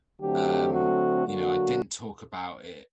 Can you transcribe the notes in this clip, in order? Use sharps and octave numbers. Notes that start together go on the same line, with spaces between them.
D3 F#3 A3 C4 G4
F#4
D3 F#3 A#3 F#4